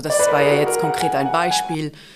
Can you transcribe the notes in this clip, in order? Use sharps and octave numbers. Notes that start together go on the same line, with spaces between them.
D5
B4
A#4
G#4
F#4
A#4
F#5
G#5
F#5
G#5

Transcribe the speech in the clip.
das war ja jetzt konkret ein Beispiel,